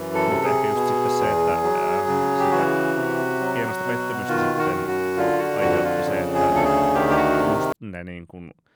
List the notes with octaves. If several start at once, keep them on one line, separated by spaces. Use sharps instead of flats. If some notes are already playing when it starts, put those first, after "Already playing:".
Already playing: F#2 E3
A4
C3
G#4
B2
E2
F#3
C#3
G4
E3 F#4
C3
F#3
B2
D#3 F4
F#4
F#2
F#4
D3 F4
F#4
F2 F#4
F4
C#3
G#4
D2
A4
G#4
D#3 G4
G4
F#4
C3